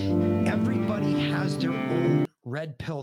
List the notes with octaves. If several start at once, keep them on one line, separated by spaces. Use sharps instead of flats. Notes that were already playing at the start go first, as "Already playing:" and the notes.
Already playing: G2
F3 A3
F3
A2
A2
G3 F4
F4
D3 D4
C3
G3
G3
C3 C4
A3
F4
D3